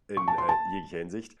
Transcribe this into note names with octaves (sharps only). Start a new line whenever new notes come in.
C#6
A5
C6
A5